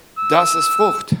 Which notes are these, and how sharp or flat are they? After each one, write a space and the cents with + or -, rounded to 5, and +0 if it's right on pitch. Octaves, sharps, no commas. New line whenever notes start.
E6 -10